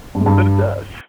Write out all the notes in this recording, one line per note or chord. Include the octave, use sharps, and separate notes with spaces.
G2
G#3
G2